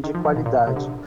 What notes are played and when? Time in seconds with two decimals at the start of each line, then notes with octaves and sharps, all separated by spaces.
0.04 D#3
0.15 F3
0.25 F3
0.36 B2
0.46 A#2
0.67 C3
0.76 D3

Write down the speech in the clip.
de qualidade.